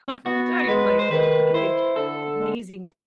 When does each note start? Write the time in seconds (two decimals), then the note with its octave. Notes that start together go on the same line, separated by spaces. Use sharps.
0.25 B3 F#4
0.68 G#3 B4
0.99 C5
1.11 D#3 B4
1.54 E4 C5
1.96 D3 A4
2.39 G#3